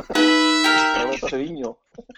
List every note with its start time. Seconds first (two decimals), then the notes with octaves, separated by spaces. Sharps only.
0.15 D#4 B4 E5
0.64 G4 A#4